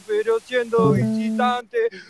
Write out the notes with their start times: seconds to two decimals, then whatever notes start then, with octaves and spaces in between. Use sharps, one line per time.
0.78 F#3
0.84 C#3
0.90 G3
0.96 B2
1.02 A3